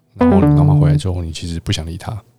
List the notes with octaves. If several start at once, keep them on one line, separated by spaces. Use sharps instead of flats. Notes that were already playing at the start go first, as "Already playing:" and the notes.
B3
G3
D3